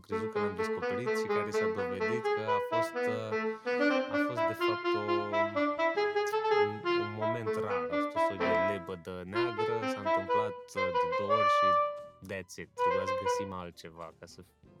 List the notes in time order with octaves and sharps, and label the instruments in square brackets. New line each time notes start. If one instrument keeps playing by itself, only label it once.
[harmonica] A3
G#3
A3
B3
A3
G#3
A3
B3
A3
G#4
B4
E4
B3
A3
B3
D4
C4
D4
E4
F4
F4
F4
E4
D4
E4
G#4
G#4
A4
A4
G#4
F4
E4
A3
B3
D4
E4
A3 C4 E4
F4
A4
C4
E4
B4
C5
B4
C5
D5
B4
C5
C5
B4